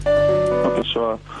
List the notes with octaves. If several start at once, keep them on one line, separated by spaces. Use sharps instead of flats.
D4 D5
F#3
B3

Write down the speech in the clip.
Uma pessoa